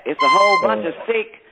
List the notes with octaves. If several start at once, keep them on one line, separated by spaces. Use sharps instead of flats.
C6